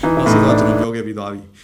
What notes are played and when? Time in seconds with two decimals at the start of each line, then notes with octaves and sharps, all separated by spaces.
0.03 E3 D#4
0.17 E4
0.26 A2 D#4
0.49 A2 D4